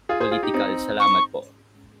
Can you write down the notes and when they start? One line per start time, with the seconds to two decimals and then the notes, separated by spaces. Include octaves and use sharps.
0.09 F4 G#4
0.20 G#4 C5
0.31 F4 G#4
0.43 D#4 G4
0.54 C4 D#4
1.00 C#6